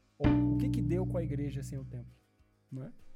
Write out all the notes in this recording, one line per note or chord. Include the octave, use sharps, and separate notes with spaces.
B1 D4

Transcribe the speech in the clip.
Ou o que que deu com a igreja sem o templo? Não é?